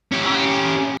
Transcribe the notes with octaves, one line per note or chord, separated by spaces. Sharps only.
C#4 G4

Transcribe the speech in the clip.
Ja, jag tycker det.